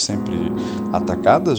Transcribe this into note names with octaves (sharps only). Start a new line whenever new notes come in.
G#2 B2
F#2 A#2
G#2
G#2
F#2 A#2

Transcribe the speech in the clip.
sempre atacadas